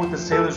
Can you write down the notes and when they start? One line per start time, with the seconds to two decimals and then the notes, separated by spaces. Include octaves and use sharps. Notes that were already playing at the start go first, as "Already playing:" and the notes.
Already playing: F3
0.32 F3 A4